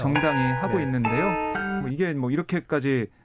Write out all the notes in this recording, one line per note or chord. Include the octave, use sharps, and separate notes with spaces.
B4 G5 G#5 A#5
D#4 A4 A5
G3 F#5 F6 G6